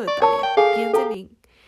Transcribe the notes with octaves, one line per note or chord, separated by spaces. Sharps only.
D5 C#6
A#4 C#5 A5 E6
G5
G#4 A4 F5 G#5
G4 A4 A#5